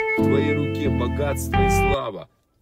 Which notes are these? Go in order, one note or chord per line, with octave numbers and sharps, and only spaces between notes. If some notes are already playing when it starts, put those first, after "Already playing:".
Already playing: A4
G2 D3 A3 C4 E4
E2 B2 A3 C4 E4
G1 F#2 E3 G3 G4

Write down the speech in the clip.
В Твоей руке богатство и слава.